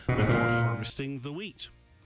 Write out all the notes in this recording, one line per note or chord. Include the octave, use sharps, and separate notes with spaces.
B2
G#2
A#2